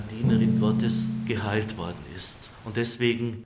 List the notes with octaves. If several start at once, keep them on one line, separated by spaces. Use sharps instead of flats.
C3 F#3 A3